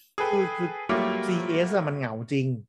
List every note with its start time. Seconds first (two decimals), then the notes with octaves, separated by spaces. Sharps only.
0.18 G#4 A4 B4 G5
0.89 F#3 G3 A3 A#3 F4 D6